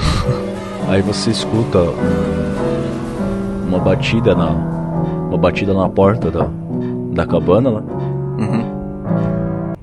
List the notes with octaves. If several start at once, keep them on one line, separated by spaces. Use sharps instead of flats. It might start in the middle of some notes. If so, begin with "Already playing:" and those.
A2 G3 C#4 F#4 B4
F#2 D3 G3
F#1 F#2 D3 F#3
D3 G3 B3
C#2 B2 A3 E4 B4
A2 G3 C#4
E1 D2 C#3
G1 G2 E3
E2 D3 F#3 C#4
A2 G3 C#4
A1 G2 E3
B1 B2 F#3
F#1 E2 B2 A3 D4
C#2 C#3 F#3
D3 G3 C#4
A1 A2 E3 G3 C#4